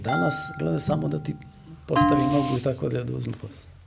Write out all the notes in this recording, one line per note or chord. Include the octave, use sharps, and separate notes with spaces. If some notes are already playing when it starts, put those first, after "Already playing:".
G5 F6
D4 F5 C6